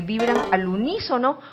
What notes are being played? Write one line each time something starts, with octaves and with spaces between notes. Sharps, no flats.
F4
G#3
D3
G3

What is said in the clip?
vibran al unísono